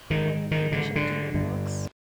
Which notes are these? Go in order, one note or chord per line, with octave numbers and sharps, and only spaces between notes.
G#2 D#3
D#3
G#2 D3
D3
G2 D3